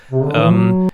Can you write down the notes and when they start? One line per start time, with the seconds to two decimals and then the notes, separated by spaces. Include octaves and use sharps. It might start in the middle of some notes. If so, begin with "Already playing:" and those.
0.11 C3
0.24 D3
0.37 E3
0.50 F#3